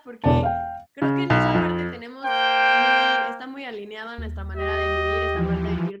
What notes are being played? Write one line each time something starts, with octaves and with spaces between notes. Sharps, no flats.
E1 E2 D5 A5
F5 G5
C#3
B1
F2
A#3 C5 G5
D#2
G4 D#5
E3 F3